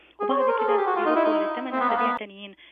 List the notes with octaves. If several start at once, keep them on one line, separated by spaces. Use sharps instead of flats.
G#4
C#5
C5
A#4
A4
G#4
G4
F#4
F4
D#4
E4
D#4
C4
B3
A#3
B3